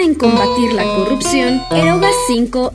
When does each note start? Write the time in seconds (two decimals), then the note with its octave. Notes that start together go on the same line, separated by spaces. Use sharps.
0.23 A#3
0.36 B4
0.80 G#3
1.25 F4
1.47 F#5
1.71 E3
1.82 D6
2.03 B4